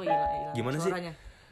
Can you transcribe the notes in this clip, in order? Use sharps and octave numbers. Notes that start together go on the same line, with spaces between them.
D5 E5 G#5